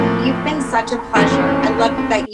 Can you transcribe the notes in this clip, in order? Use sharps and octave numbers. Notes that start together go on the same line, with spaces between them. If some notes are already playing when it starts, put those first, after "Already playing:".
Already playing: A1 A2 F3 A#3 C4
F#1 F2 C3 E3 A3 C4
C#4
C#4
C4
C#4
C4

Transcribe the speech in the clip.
You've been such a pleasure. I love that